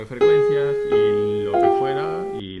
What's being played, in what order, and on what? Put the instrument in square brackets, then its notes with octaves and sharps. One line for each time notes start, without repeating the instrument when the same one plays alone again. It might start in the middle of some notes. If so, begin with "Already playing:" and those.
[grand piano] G#4
G#4
F4
G4